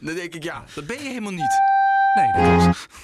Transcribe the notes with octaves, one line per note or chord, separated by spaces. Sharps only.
G5
F2 F3 G#4